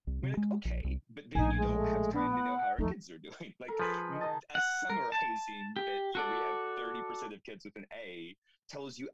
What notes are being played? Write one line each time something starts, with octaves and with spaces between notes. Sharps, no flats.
C2
C3
G#3
A#1
C2
A#1 A2 D#4 G#5
G#3
A3
B3 D4
F#5
E2 F3 A3 D#4
A4 A#4
F3 G#4 B4 B5
D#5
D#3 A5
F#5
A#4
A5
G4
F#4 A4 D5